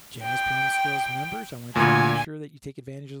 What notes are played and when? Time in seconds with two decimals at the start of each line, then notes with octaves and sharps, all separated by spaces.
0.23 G5
1.75 D2 A#2 G#5